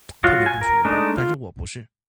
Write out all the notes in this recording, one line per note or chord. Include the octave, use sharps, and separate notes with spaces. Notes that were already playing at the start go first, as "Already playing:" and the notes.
F#3 F4 F#4
G#5
A#4
G#3 A3 D4 D#4
F4